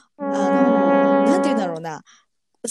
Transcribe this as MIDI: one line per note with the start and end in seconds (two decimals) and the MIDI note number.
0.21 1.77 55
0.21 1.77 56
0.21 1.77 59
0.21 1.77 61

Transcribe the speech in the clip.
あのー、うん、なんて言うんだろうな、